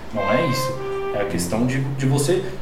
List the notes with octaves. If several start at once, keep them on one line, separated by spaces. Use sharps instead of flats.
C5
G4
F2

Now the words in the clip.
Não é isso. É a questão de, de você